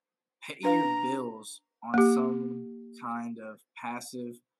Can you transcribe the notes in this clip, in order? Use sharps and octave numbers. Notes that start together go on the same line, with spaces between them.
D4 B4 F5 A#5
A#3 G4